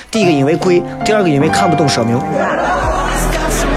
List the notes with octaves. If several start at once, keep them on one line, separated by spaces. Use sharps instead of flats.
E5
D3 F5
C4
A3 F5
G2
G5
F5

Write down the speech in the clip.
第一个因为贵，第二个因为看不懂说明。